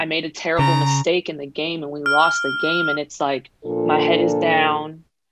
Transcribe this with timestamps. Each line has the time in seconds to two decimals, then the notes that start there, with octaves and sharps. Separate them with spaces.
0.59 C#3 A#5
2.06 F6
3.65 A#2 F3 D4 A4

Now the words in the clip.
i made a terrible mistake in the game and we lost the game and it's like my head is down